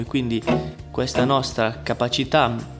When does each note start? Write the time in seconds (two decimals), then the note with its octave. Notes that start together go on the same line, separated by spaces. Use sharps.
0.48 E2 D#3 A3 C#4 F#4
1.15 G#2 E3 B3 F#4